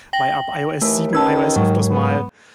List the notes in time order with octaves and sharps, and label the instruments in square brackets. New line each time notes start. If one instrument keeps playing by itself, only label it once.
[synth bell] G5 A#6 F#7
[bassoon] D#2 [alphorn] E3 [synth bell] A3
[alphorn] D#3 [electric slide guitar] C#4 B4 [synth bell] A5 E6 G#6
[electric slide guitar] G#2 [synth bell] F#3
[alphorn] B3